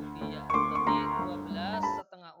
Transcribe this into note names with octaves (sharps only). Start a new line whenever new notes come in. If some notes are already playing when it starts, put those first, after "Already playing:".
Already playing: D2
D2
C#6
D2 C6 D6
C#6
D2 A#5 C6
G1
G2
A#5
G3 A5 B5